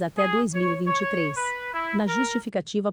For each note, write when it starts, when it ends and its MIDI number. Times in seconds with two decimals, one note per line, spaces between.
0.17 0.40 68
0.55 0.79 73
0.86 1.31 73
1.37 1.73 71
1.74 1.98 64
2.07 2.37 70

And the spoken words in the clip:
até 2023 na justificativa